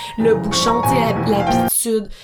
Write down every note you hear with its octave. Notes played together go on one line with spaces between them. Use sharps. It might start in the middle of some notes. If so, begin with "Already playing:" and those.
Already playing: A#5
F1 F2 C#3 E3 G#3
G2 F3 C4 C#6
A#5
E1 E2 C3 G#5
F1 F2 E3
F5
A#2 F3 A#3 G5